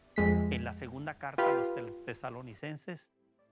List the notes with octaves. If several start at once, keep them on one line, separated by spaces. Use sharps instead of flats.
F2 G#3 B6
F4 G4 B4 F5